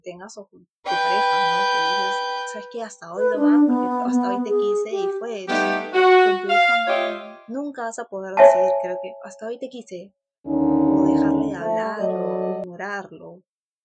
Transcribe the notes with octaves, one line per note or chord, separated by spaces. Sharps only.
B4 G5
B4
D4
B3
B3
G#4
G4
G3 A3 B3 D#4 G4
F#4
F5
F4 G4 C#5 D#5 E5
C#5 E5 G#5 A5
D#2 D3 C#4 D#4
A3
F#3 A4 D5 D#5